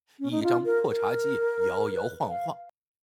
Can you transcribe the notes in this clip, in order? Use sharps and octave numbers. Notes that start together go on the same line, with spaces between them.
C#4
D#4
F4
A#4
A#4
B4
F5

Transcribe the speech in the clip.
一张破茶几摇摇晃晃，